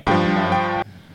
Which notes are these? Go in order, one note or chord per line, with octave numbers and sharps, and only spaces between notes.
G2 F3 G5
G5